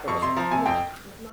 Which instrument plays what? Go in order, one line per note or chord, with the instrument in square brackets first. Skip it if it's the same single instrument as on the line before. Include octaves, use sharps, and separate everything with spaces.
[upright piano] F2 C#6
C3 C6
F3 A#5
C3 G#5
F2 G5